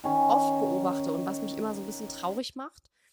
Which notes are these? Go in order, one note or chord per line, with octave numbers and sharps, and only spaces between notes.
D#3 C#4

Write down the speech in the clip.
oft beobachte und was mich immer so ein bisschen traurig macht,